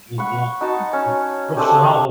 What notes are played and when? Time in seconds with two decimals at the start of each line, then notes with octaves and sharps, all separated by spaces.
0.18 F#5 B5 C#6
0.61 D#4 F#4 A5
0.93 C#4
1.57 A3 C4 D4 G4